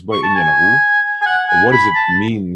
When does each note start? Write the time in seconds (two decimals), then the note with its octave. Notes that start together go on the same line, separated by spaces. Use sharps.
0.12 C#6
0.23 A5
0.35 G#5
1.21 G#5
1.26 F#5
1.49 G#5
1.72 B5
1.95 A5